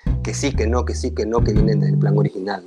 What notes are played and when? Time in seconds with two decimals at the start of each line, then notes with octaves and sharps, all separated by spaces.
0.06 B1
0.54 D#2
1.38 A#2 G#3
1.56 D3 G3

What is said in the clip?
que sí, que no, que sí, que no, que vienen desde el plan original,